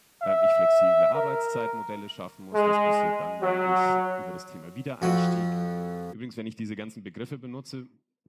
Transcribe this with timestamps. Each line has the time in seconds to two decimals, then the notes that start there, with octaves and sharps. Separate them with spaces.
0.22 E5
1.14 A#4
2.54 G#3
3.41 F#3
5.02 F2 F#4